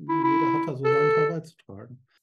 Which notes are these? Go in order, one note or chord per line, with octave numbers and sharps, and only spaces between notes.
E4
E4
A4